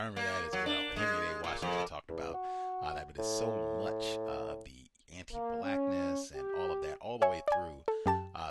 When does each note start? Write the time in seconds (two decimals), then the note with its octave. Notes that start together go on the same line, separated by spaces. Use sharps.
0.16 A#3
0.53 F#3
0.66 D4
0.96 G#3
1.44 A#2
1.62 F2
2.09 E2
2.34 F#4
3.18 A2
5.32 A#3
5.63 C#4
6.34 G4
7.22 C#5 E5 G#5 C#6
7.48 D5 G#5
7.88 A4
8.06 F#2 G4 A5 E7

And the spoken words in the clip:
remember that as well. But Henry A. Washington talked about uh, that, but it's so much uh, of the anti-blackness and all of that all the way through uh,